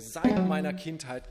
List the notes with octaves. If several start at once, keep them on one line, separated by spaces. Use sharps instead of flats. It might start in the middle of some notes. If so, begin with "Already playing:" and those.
B3
G#3
F#3